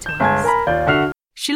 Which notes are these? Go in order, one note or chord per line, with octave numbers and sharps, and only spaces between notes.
G6 E7
G1 G#3 G#5 A5 G#6
A#4 G#5 A#5 B5
D#2 F4 D5 G6
D3 F#4 E5 F6 C7 F7